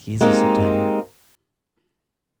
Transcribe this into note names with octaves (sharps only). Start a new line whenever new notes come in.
G#3 A#3 C4 D#4 G4